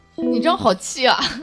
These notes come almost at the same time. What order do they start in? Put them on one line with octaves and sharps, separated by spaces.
E4 B3 B4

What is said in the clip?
你这样好气啊！